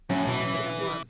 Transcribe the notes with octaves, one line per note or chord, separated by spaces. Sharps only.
A2 F#3 C#4
B2 E3